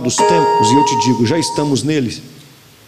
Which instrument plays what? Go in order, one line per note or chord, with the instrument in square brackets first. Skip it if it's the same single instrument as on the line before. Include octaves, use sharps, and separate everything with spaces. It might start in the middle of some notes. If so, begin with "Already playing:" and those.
[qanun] G#4 A#4 D#5 [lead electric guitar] A#5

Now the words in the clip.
dos tempos, e eu te digo, já estamos neles,